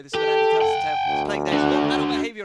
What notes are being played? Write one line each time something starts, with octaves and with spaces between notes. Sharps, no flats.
G4 A4
F#5 G5
D2
D4 F#4